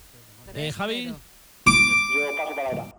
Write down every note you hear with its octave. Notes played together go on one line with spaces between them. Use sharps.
D6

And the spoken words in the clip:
Eh, Javi, Yo paso para ahora.